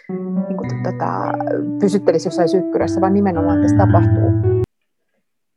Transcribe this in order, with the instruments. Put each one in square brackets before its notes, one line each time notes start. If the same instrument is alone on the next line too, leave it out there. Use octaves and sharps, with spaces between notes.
[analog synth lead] F#3
G3
[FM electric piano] B2 [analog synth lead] B3
[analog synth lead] D4
E4
[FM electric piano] G2
[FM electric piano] F#2 [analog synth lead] D4
[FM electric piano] G2
A2
F#2
[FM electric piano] G2 [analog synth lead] E4
[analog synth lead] F#4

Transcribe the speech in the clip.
niin kuin, tota, pysyttelisi jossain sykkyrässä, vaan nimenomaan tässä tapahtuu